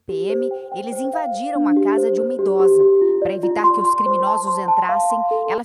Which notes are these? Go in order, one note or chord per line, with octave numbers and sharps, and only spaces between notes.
G4
C5
G5
G5
C5
F5
C5
D4
G4
C5
C5
G4
G4
G4
F4
D5
F4
C6
C6
C5
A5
C6
A5
F5
C6
A4